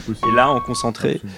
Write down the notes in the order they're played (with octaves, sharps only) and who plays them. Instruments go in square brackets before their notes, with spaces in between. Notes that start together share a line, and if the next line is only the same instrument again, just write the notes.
[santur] C#6